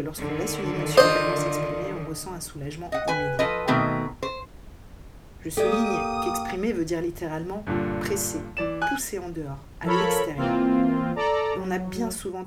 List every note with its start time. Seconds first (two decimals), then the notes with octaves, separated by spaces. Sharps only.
0.19 D3 D#3
0.97 F4 C5 D5 D#5
2.92 D#5 F#5
3.08 B4 G#5
3.39 F3 A4 B4 D#5
3.68 B2 D#3 A3 B3 C4
4.23 C5
5.57 A#3 G4 A4 D5 D#6
7.67 G2 A#2 D3
8.57 E3 D5 E7
8.82 G#5 F#6
9.84 F3 A4 A#4 C#5 B5
10.37 E3 A#3 C4 F4
11.16 A4 D5 A#5
11.55 F#3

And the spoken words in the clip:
lorsqu'on laisse une émotion pleinement s'exprimer, on ressent un soulagement immédiat. Je souligne qu'exprimer veut dire littéralement presser, pousser en dehors, à l'extérieur. Et on a bien souvent